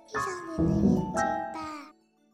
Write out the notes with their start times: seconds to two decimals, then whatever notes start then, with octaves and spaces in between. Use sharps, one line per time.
0.15 C6 C#6 D#6 G#6 A6
0.58 E1 C#2 E3
0.82 G#1 F#3 B3
0.97 A5
1.14 E5 G5 G#5 E6 G6 A#6